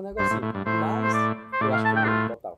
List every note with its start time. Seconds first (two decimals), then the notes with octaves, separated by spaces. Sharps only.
0.18 G2 C5
0.30 A2
0.42 A2
0.55 G2
0.66 A2 C5
1.03 C5
1.14 D5
1.53 C5
1.61 A2 D5
1.73 F5
1.85 A5
1.97 G5
2.04 D4
2.08 F4